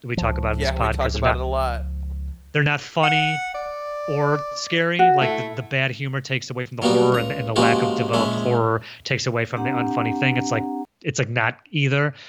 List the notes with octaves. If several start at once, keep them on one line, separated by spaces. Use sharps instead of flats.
C#2 F3
F#5
D5
F#4
A3 E4
F#3 G3 A#3 B3 F#4
C#2 A#5
C#3 F3 G#3 A#3 F#4 G4
A#1 G#3 C#4 E5
C4 D4 G4 F#5 A#5